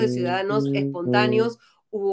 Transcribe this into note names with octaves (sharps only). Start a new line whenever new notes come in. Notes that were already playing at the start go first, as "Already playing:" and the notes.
Already playing: B2
C#3
B2